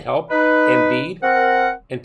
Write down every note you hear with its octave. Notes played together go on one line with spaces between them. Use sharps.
D#4 B4
C4 A#4 F#5